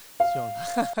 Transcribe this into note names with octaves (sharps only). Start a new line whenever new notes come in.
F5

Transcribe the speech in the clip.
希望他，